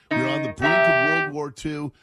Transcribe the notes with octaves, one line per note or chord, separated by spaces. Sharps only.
D#3 D#4
E2 G4 E5 A#5